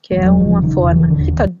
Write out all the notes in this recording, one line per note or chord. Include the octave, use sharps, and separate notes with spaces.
G3
E1 F#3
F3
C#3
D#3
E1
E3
D#2 D3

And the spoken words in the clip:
que é uma forma. E, tá,